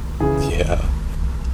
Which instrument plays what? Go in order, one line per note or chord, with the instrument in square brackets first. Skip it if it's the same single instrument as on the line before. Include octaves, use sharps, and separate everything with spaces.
[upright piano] C#3 E3 G#4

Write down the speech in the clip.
yeah.